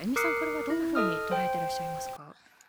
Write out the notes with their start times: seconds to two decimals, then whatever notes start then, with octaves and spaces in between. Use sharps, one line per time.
0.16 A#4 D6 D#6 F#6 C7 C#7
0.70 E4
0.95 A4 D#5 D#6 F6
1.31 C5 G5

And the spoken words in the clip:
えみさんこれはどんなふうに捉えていらっしゃいますか？